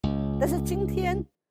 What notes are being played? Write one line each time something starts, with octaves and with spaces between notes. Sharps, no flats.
C#2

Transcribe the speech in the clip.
但是今天